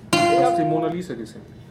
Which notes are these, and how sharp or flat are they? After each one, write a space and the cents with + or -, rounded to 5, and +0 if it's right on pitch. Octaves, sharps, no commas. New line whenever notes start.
F4 -20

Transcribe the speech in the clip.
ich hast du die Mona Lisa gesehen?